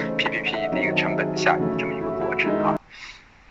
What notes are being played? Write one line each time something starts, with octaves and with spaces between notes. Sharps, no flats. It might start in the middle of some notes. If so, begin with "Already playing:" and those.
Already playing: C#3 E3 A3 D#4 C5
F#5
E5
D#5
D#3 F#3 C4 C#5
D#5
A5
E5
G#4
F#4
C#3 E3 A3
E4
F#4
E4
D#3 G#3 D#4 E4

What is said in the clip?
PPP 的一个成本的下移这么一个过程啊。